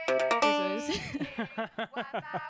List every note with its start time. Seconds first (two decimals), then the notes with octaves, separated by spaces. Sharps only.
0.08 C3
0.19 C3
0.31 A#3
0.42 D4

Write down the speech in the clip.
Eso es.